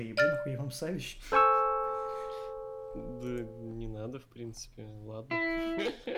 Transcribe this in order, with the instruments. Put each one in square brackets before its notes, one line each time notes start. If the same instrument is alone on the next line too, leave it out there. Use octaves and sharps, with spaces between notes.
[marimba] D5 F6 A6
[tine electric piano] A4 C5 G#5 C#6 E6
[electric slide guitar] E4